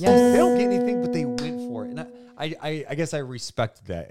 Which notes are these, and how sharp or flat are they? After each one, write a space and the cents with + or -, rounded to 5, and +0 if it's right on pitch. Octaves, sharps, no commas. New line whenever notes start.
B3 -15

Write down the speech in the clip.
Yes. They don't get anything, but they went for it. And I, I, I, guess I respect that.